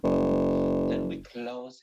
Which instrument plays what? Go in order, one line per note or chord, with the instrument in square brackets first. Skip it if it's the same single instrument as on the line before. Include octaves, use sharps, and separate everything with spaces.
[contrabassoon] F#1